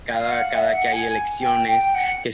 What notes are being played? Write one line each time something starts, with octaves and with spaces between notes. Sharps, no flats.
F5
F#5
E5
F#5
G#5
G5
G5
F#5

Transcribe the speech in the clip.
cada, cada que hay elecciones, que